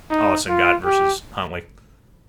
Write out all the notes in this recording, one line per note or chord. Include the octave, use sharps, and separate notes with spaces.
D#4
F4
G4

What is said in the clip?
Ollison got versus Huntley?